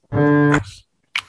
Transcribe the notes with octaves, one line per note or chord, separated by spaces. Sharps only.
D3